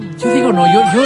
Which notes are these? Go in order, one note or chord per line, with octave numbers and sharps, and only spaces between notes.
F4 B4
G5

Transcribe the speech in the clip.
yo digo, no, yo, yo,